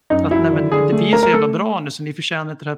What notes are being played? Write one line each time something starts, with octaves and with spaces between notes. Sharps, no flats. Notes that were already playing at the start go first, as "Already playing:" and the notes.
F#2 D#4
F#3 E4
D3
D3 G#4
A3
A3 A#4
A#4
A3 A4